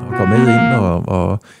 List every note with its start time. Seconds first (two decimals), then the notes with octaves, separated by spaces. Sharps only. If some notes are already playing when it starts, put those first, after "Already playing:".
Already playing: B2
0.11 F4 F#4
0.34 A#3
0.46 F5
0.57 A#3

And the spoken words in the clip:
Og går med ind, og, og,